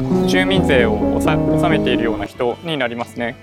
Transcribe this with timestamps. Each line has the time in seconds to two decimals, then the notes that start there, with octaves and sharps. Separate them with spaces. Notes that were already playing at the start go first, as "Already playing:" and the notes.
Already playing: C3
0.10 F#3
0.33 C#4
0.56 E2
0.78 G#3
1.02 C#4
1.25 D#3
1.48 D#3
1.70 G#3
1.93 D#4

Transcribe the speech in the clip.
住民税を納めているような人になりますね。